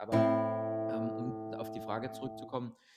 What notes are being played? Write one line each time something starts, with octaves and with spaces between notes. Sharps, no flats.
A2 C4 E4